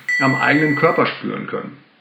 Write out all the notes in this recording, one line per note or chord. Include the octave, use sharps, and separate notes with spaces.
B6